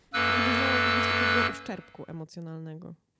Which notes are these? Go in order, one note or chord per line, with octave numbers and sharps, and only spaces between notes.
F#2 A#3 A4 B4 E6 F#6